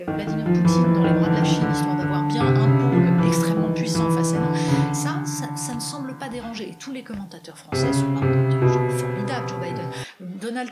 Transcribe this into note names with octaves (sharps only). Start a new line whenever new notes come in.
D#3
D#3
F3
E3
E3
D#3
D3
D#3
D3
D3
C3
C#3
F3
E3
D#3
E3
D3
C#3
D3
C3
C#3
C3
B2